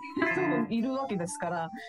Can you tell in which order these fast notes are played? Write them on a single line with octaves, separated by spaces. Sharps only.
E4 F4 F3 D3